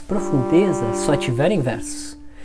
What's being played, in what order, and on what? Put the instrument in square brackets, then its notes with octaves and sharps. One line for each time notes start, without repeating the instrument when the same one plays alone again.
[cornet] G3 [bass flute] F4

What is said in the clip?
profundezas só tiveram versos.